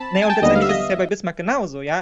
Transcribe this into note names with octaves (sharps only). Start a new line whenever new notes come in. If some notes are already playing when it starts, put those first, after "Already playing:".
Already playing: C4 A5 B5
A5
G#5
G5 A5
D#2 D3 G3 B3 D#5
F5
E5
D#5